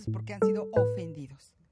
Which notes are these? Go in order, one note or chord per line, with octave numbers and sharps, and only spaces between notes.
A2
G3 A4
A2 B4